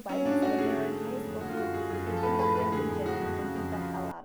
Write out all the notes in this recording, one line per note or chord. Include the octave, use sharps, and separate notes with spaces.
F#3 C#4
G#2 D4
A3 F#4
G#2 G#4
D3
A3
F#3
F2
D3 F#4
F4
F#2 F#4
G#3 G#4
F#2 G#4
F3 A4
A4
A2 B4
G#3 B4
A2 B4
D3 G#4
F2
G#3 F#4
F2
C#3
F2
F3